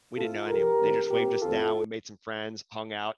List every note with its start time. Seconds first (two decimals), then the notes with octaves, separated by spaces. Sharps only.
0.16 A2 A3 C4 F4 A4
0.48 C2 C3 F3 G4 A#4
0.79 G2 D#3 A3 C4
1.10 A#2 A3 C4 G4 A#4
1.41 F2 D#3 A3 C4 F4 A4